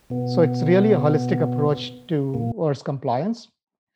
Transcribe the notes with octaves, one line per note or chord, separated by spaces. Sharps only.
B2 B3
A#2 A#3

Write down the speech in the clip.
So it's really a holistic approach to towards compliance.